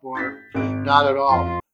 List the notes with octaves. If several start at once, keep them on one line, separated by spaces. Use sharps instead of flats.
G6 A6 B6
G#1 D7
F2 F4 C6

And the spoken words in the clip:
water, not at all.